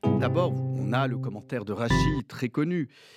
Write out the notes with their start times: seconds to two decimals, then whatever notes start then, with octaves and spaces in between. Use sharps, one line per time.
0.03 G#2 C3 G3 B3 E4 G#4
0.19 C3 C4
1.90 G1 C3 D#3 F3 B5 A6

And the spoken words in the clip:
d'abord, on a le commentaire de Rachi, très connu,